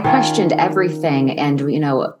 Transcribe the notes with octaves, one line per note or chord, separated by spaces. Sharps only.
D#3 C#4 F4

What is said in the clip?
questioned everything and, you know,